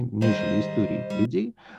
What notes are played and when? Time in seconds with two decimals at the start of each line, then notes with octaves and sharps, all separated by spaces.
0.21 G#2 D#3 G3 C5 D#5
1.10 G3